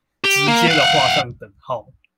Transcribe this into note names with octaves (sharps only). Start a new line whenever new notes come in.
G4
A#3
F5 F#5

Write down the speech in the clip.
直接的画上等号，